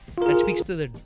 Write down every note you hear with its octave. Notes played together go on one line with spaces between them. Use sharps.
F4 G#4 A#4